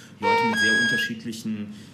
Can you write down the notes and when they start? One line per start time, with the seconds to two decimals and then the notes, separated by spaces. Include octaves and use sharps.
0.25 A#4
0.56 G#6